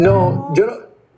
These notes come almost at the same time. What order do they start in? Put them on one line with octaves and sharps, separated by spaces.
A2 F#3 C4 C#3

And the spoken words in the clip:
No, yo no